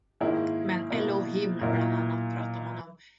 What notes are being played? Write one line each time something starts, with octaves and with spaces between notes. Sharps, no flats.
G#2 D#3 A#3 E4 G#4
B2 A#3 E4
A#2 F#3 A#3 E4 A#4